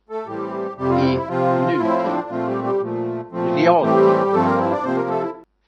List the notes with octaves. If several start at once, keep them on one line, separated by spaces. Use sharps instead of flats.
A3 A4
A2 E3 G3 C4 G4
F2 C3 G3 C4 G4
F3 F4
E4
E4
C3 F3 C4 F4
A2 F3 C4 E4
D4
A#2 F3 A3 C4 F4
G3 G4
G3 G4
A#2 F3 A3
A#2 F3 A3 C4
A2 E3 G3 A3 C4 G4
G2 F3 A3 C4 A4
A#3 A#4
E4
D4 D5
C3 F3 A#3 C4 C5
A#3 A#4
A3 A4
E4